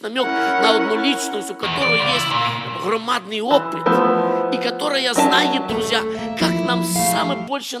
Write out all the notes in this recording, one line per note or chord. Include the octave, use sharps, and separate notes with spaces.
C#4 E4 A#4 F#5
E2
D5
C#2
E4
A#2
E3
F3 A3 B3 E4 C5
F#3 C#4 D4 G#5 A5
A3
A#3 E5
F3 E4
A3 G4 F5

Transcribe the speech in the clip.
намек на одну личность, у которой есть громадный опыт– и которая знает, друзья, как нам самое больше